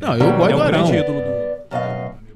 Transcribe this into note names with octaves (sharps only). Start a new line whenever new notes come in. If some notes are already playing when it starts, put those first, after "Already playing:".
G#2 B2 D#3 F#3 G3
B3 D5
F#2 B2 D#5 F5